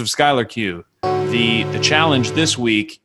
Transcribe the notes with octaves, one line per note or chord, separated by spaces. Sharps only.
G#2 D3 F#4 C#5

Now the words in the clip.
of Skylar Q. The the challenge this week